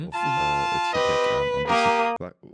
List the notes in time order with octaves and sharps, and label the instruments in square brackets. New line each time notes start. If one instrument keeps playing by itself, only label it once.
[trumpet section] F4 A5
[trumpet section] C4 G4 D#5 [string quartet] B4
[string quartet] A#3 D#6 [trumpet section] G4 A#4